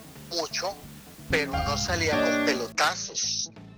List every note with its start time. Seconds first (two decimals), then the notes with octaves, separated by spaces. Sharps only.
1.30 F2 C#3
1.53 F#1 D#2 F5 G5
1.67 C2 G#2
1.88 E2 G2
2.13 A#3 D4 G4 C#5 D#5